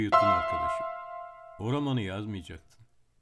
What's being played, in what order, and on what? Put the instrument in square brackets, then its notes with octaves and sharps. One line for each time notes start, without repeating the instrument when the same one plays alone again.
[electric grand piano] E5 F5 C6 E6